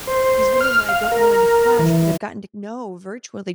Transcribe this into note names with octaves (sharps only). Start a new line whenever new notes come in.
C5
F6
F5
A#4
E3